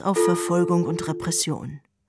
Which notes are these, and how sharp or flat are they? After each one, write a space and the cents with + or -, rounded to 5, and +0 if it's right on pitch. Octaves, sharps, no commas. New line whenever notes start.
F4 +0 A4 +0